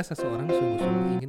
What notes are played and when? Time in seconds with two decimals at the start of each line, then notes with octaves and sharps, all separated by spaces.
0.18 C4 F4 C5
0.49 C4 F4 C5
0.79 F#3 C4 F4